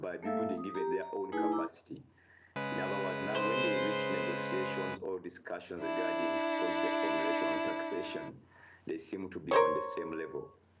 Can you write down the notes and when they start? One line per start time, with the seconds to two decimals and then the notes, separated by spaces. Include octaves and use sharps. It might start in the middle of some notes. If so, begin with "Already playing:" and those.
0.23 A3 A#3 A4 E5 F5 E6
0.58 D#6
0.75 G4 A#5
1.03 A#5
1.32 A3 D#4 E4 G#4 B4 G#5
1.52 E4 A#5 D6 E6
2.56 C#3 G#3 B4
3.35 C5
5.81 D4 E4
9.51 A#4 C5 C#5